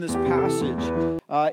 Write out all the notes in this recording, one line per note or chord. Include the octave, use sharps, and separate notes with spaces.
E2
G4
C3
A4
E3
E2
E2
B4
E3